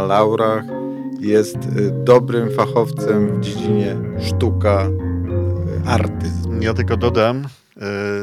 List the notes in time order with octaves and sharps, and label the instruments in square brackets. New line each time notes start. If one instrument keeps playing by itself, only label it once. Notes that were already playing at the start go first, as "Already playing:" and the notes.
Already playing: [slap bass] C#3
[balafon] G#4 C5
A#3
C#4 F#4 C5
C4
F4 C5
[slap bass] C3 [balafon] G#3
[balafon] D#4 A#4 C#5
C#4
G#4 C5
D#3
G#3 D#4 G#4 C5
[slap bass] G#2
[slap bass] A#2 [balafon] F#3
[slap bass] G#2
[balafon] A#3 F4 G#4
[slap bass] A#2
[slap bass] A#2 [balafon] F3
[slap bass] G#2
[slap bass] F2 [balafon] A#3 D#4 A#4 C#5
[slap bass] F#2
[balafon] C4
D#4 A#4
[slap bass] F2 [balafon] C4
[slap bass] G#2
[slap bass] F#2 [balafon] F4 C5
[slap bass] F2 [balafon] D#3
[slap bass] F2
[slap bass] F#2 [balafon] F#3 A#3 D#4
[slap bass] G#2
[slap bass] F2 [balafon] A#3
[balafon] C#4 F4 A#4
[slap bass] F#2 [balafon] F#3
[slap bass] F2
[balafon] C#4 F#4 C#5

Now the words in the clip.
laurach, jest y, dobrym fachowcem w dziedzinie sztuka, y, artyzm. Ja tylko dodam